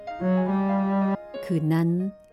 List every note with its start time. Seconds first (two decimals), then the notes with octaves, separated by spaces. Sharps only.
0.21 F#3
0.50 G3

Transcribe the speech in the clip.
คืนนั้น